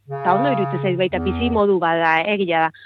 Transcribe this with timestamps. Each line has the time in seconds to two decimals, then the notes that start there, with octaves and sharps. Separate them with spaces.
0.08 C#3
1.11 E2